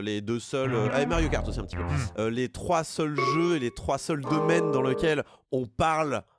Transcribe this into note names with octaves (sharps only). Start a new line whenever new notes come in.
B2
B3
E1
F2
G4
D#3 G#3 D4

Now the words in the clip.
les deux seuls, euh, ah, et Mario Kart aussi un petit peu, Mm. Euh, les trois seuls jeux et les trois seuls domaines dans lesquels on parle